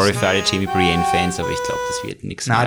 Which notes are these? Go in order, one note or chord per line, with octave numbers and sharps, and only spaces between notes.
G#3
F#4 G4 G5
B4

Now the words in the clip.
Sorry für alle Jamie Brienne-Fans, aber ich glaube, das wird nichts Na, mehr.